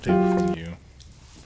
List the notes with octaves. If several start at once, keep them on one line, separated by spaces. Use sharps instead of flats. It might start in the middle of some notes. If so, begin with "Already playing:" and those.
F#3 F4 G4